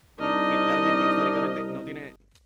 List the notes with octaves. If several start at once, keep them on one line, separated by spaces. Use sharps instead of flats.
C2 D4 D#4 D#5 F6